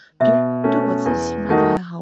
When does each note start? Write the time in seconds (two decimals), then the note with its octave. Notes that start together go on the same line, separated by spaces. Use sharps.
0.20 B2 E5
0.64 A3 C#4
1.06 E2
1.49 D#3 A3 D#4 F#4